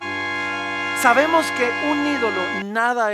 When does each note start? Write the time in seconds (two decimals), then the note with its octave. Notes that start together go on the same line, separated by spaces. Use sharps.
0.01 G2 F4 F5 G#5 C#6 F6